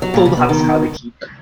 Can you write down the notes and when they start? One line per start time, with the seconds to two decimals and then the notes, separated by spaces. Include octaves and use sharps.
0.02 F#3
0.14 A#2
0.26 C#3
0.37 B2
0.49 D#3